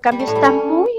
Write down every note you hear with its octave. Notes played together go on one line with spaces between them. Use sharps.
G3
A3
A2
G3
C#4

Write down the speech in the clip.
cambio está muy